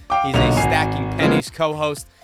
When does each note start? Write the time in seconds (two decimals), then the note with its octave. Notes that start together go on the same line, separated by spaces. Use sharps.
0.10 F5 G5 D6
0.34 B1 A#2 D3 D#5 F7
0.57 G#1 F#4 G#5 C7
1.20 C#3 E3 F3 G#3 A#3 B3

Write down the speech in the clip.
He's a Stacking Pennies co host.